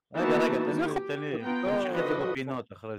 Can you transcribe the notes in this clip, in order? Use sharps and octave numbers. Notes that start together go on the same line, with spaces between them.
E3 A#3 B3 D#4 F#4 A5
G4
B3 F4 G5 A#5
F3 D4 F#4 A4 B4 D#5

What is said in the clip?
רגע, רגע, תן זה לי, תן לי, לא- תמשיך את זה זה לא בפינות אחרי